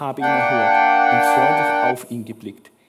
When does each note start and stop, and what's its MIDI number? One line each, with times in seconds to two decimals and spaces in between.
0.21 1.91 58
0.21 1.91 62
0.21 1.91 78
0.21 1.91 79